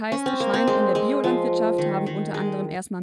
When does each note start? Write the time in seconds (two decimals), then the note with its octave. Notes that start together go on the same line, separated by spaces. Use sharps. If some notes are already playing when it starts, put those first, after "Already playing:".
0.12 C#4
0.26 C4
0.40 A#3
0.54 C4
0.67 G#3
0.95 G#3
1.24 F3
1.78 D#3
2.06 D#3
2.34 G#3